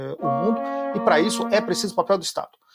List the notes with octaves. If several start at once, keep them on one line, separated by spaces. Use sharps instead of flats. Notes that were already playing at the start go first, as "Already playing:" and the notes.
A#3 C#5 F5 C#6
C#4
A#3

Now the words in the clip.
o mundo, e para isso é preciso o papel do Estado.